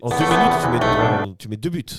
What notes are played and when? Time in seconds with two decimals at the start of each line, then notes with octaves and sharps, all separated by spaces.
0.11 E2 B3
0.21 A3
0.28 C3 E3 B3
0.46 E2
0.64 C3 E3
0.81 B1 A3
0.99 B2 A3 D4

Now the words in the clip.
En deux minutes, tu mets, en- tu mets deux buts.